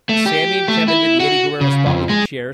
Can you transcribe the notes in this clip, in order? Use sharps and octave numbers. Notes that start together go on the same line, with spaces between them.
A3
G4
A3
E4
F#4
C#3
F2
G#3